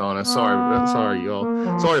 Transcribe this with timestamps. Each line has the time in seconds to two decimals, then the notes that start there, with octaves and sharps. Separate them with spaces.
0.21 B3
1.40 A#3
1.65 F#3
1.69 F3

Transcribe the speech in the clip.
on us. Sorry, sorry, y'all. Sorry,